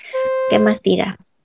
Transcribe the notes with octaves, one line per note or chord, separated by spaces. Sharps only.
C5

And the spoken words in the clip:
¿Qué más tira?